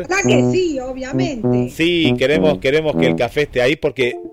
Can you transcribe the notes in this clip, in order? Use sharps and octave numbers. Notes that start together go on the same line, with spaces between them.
B2
C3
B2
B2
F#2
E2